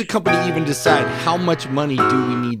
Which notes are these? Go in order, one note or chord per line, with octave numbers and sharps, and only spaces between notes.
B2 F#4 D#5 G5 G#6 D7
A1 B2 E4 G#4 G6
G#2 F#4 E6 F6